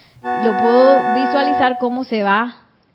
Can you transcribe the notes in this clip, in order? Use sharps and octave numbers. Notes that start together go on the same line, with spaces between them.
B3 F#4 F#5 A5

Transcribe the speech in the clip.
lo puedo visualizar cómo se va